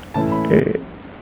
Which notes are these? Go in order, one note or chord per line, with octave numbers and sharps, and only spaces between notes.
A2 E3 A3 C#4 E4 A5
B5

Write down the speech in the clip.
eh,